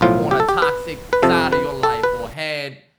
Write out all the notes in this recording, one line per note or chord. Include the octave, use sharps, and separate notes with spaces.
B1 A2 F3 F4
G4
A4
G4
B4
B4
F2 C3 F3 A4
B4
A4
B4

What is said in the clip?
on a toxic side of your life or had